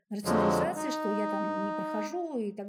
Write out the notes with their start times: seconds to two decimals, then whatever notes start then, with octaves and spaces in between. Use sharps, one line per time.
0.25 F2 D3 F3 F#3 G#3
0.76 D#4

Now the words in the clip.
рационализации, что я там не прохожу и так